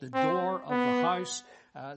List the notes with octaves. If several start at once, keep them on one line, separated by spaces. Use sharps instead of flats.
C4
B3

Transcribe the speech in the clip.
the door of the house. Uh,